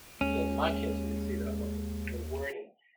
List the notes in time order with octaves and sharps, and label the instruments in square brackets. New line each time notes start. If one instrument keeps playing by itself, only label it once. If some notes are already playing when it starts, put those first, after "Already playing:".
[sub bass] D#2 [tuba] G#3 [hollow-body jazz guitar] C#4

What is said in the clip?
then my kids need to see that I love the, the word and